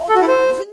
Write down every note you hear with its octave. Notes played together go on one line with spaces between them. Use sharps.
A4
F#4
E4
C5